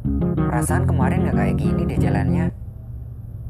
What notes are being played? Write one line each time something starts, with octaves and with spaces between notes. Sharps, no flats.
C#2 C#3
F3 G#3
D#3 F#3
D#3
F2 C3 F3
F3 G#3
F3 G#3
D#2 C#3 F#3 A#3
F3 G#3
F2 C3 D#3 F#3
F3